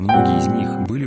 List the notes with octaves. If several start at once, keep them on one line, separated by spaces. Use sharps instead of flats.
G5
A#2 G3 C4 F#5